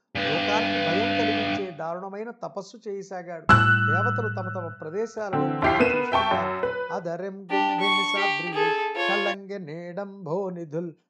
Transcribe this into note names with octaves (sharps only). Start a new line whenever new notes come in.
G2 B3
A2 G3 E6 F#6
D3 C4
D#2 E4 G4 G5 C7
B3 A#4 B4 D#7 E7
E5 G5 A5 C#6
F#2
B4
D4 G4
C#6
G4
G#4 A4
F4 C#5